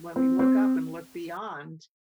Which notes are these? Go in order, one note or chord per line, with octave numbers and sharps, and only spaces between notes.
C4
C4